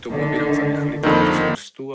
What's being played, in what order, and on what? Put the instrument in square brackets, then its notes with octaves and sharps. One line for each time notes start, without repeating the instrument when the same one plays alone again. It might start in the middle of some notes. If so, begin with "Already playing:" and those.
[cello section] D3 D#3
[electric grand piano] F2 D3 D#3 [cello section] A#3